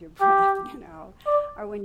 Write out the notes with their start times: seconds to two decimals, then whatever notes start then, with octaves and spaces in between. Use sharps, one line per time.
0.21 G4
1.26 D5